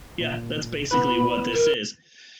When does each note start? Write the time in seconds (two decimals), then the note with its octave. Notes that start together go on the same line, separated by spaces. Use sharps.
0.21 A#2
0.91 B3 E4 B4 B5
1.53 A#4